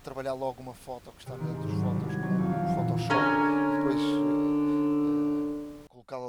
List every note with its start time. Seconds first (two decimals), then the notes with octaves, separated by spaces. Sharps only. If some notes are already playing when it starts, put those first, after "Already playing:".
1.26 C3
1.40 D#3
1.54 G#2
1.70 F#3
1.81 C2
1.96 C3
2.09 G#6
2.23 F#3
2.39 F2
2.52 F5
2.65 E3
2.77 A#2
3.10 D3 C#4 A#4 G#5